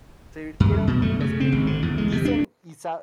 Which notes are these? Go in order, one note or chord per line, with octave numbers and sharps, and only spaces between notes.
F#2
B2
A3
C#3
C4
G#1
D3
E2
G#3
C3
D4